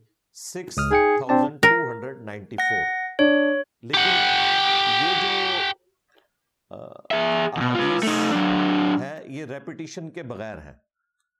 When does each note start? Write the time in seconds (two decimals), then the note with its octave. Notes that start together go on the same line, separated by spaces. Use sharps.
0.77 C#2 D#6 F6
0.91 D#4 G#4 G5 C#7
1.29 C4 D4 D5 A5
1.63 A#4
2.58 F#5 A#6
3.19 D4 C#5
3.94 G4 F#5
7.11 G#4 E5
7.57 E2 B2
7.75 F4 B4
8.03 A3 D#4
8.32 F#3 D4